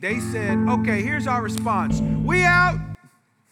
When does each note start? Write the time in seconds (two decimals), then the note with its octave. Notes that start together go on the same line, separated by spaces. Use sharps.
0.09 F2 A2
0.49 A3
1.90 G#1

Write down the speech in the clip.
They said, okay, here's our response. We out.